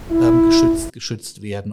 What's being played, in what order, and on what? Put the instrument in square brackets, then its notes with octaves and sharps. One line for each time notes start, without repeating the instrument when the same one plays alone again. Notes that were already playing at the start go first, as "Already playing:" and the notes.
[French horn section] E4